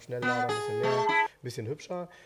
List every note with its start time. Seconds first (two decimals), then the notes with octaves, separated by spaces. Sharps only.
0.22 B3
0.49 G#4
0.83 A3
1.09 E4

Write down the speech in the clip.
Schnelllader, ein bisschen mehr, ein bisschen hübscher,